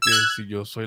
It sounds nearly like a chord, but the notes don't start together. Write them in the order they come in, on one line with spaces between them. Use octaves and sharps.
E6 G#6 F#6